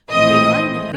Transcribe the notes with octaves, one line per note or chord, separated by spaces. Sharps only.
A#1 A2 E3 A3 C4 D#5 D#6